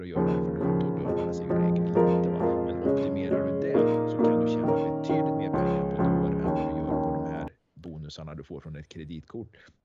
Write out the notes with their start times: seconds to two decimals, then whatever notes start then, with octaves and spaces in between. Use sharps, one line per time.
0.16 D#2 C#3 F3
0.61 D#2 C#3 F3
1.05 F2 F3 G#3
1.50 F2 F3 G#3
1.95 F2 F3 G#3 F4 A#4
2.40 F2 F3 G#3 F4 A#4
2.84 C#3 G#3 C#4
3.29 C#3 G#3 C#4
3.74 A#2 A#3 D#4 A#4
4.19 A#2 A#3 D#4 A#4
4.64 D#3 C#4 A#4
5.09 D#3 C#4 A#4
5.53 C#2 C#3 F3 C#4 G#4
5.98 C#2 C#3 F3 C#4 G#4
6.44 D#2 D#3 C#4
6.88 D#2 D#3 C#4